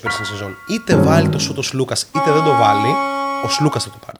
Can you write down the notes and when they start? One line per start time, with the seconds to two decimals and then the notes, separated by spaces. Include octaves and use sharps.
0.06 C#6 F6 B6
0.92 G2 D#3 F#3 G#3 C4 C#4
2.15 C#4 C#6